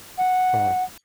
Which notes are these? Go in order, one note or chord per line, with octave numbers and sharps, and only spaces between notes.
F#5